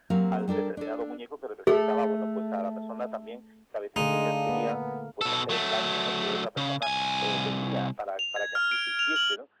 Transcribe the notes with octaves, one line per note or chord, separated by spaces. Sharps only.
F#3 A#3 C4 G4 F5
G3 D4 A4 A#4
D4 A4
A3 G#4
D3 G#3 A3 D4 D#4 G#4 F5
A#3 B3
B2 A4
F#3 A3
C#3
C2 G#5
F7
G#6
F6
D7
F7
F#7